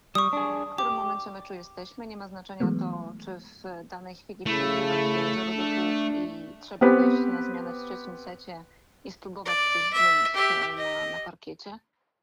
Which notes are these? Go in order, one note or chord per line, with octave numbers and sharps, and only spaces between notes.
G3 C#6 D#6
D4 G#4
G4 D6
E3 F#3 G#3 A3 B3
C#3 A3 E4
D4
B3 C4 G4 B4
D5
E5
G4 E5
D#5